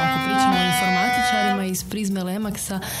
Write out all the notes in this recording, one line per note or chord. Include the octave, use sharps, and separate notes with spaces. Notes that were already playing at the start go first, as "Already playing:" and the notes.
Already playing: C4
B3